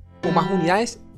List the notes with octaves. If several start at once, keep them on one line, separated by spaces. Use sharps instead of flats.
F#3 G3